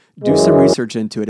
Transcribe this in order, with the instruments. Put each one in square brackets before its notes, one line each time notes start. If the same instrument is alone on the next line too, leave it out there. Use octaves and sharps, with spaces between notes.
[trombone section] F#2 E3 G#3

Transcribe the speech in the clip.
do some research into it.